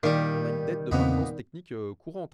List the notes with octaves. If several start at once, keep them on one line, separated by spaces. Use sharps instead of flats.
A#2 D#3 G3 G4
E2 A#2 C#3 B3 C4 D#4